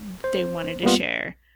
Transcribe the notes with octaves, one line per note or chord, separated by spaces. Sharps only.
C5
G3 A#3 B3 F4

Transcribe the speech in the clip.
they wanted to share.